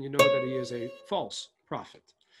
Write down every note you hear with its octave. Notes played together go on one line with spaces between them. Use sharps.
C#5